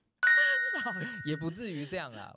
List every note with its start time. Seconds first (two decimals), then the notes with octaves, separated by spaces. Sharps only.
0.23 F#6 A#6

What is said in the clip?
笑。也不至于这样啦。